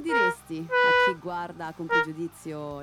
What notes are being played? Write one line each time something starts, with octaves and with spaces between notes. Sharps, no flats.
A#4
B4
A#4